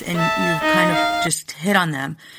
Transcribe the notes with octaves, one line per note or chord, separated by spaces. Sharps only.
E5 A5
D#4 D#5
F5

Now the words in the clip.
And you've kind of just hit on them.